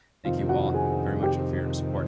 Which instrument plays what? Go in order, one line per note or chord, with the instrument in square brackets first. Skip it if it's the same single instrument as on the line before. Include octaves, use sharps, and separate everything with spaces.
[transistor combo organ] F2 C3 D#3 [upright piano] F4 F5
[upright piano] F#4 F#5
G#4 G#5
G4 G5